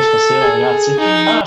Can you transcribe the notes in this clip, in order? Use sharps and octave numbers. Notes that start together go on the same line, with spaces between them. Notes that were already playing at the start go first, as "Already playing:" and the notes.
Already playing: A4
G#4
D#4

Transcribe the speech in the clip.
stasera ragazzi? Mm-hmm. Ah